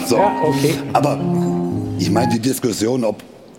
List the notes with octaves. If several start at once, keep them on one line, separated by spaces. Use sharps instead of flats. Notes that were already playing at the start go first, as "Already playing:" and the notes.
Already playing: C4
G#3 A#5
C#3
C#3
C#3
F3
C4
G#2
F3
G#5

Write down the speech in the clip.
So. Ja, okay. Aber Ich meine, die Diskussion, ob